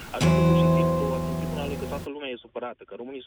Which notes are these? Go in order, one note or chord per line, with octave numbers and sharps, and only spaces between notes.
E2 E3 F#3 C5